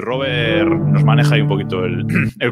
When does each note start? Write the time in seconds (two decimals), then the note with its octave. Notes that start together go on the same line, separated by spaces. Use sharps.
0.13 G1 G2 D3
0.46 E3
0.80 D3
1.48 A1 A2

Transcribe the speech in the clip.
Robert nos maneja ahí un poquito el, el